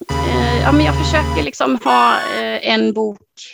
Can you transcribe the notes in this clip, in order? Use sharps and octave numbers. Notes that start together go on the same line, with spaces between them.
D#2 C#3 B5
C#6 F#6 A6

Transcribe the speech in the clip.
eh, ja, men jag försöker liksom ha eh, en bok